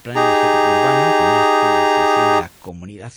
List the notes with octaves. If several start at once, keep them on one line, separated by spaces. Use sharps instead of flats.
D#4 G4 G#4 A#5